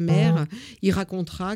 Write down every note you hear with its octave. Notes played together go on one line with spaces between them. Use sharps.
D#3
E3